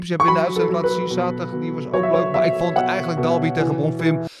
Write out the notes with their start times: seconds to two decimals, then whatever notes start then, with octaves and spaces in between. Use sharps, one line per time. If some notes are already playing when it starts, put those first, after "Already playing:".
0.20 C#6
0.28 F#3 B5
0.56 A4
0.69 F#3
0.84 B4
1.11 B2
1.53 B2
1.93 F#3 C#5
2.03 E5
2.14 C#5
2.34 F#3 E5
2.76 B2 F#5
3.17 B2
3.59 E3
3.99 E3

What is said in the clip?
Die hebben we in de uitzending laten zien zaterdag. Die was ook leuk. Maar ik vond eigenlijk Dalby tegen Bonfim